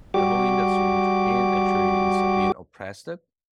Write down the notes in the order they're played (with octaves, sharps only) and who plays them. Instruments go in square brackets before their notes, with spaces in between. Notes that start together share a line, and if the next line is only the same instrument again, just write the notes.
[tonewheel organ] G3 F#4 G4 D6